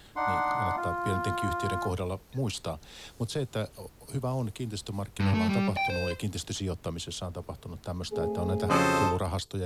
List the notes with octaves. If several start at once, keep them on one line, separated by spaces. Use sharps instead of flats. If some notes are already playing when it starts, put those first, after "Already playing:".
D4 D#4 F#5 C6
F4
G2
A3
G3
G5
C5
A3 C4 G#4
F2 C#3 F#3 A4 C5 D#5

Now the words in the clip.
niin kannattaa pienentenkin yhtiöiden kohdalla muistaa. Mutta se, että hyvä on, kiinteistömarkkinoilla on tapahtunut ja kiinteistösijoittamisessa on tapahtunut tämmöistä, että on näitä tullut rahastoja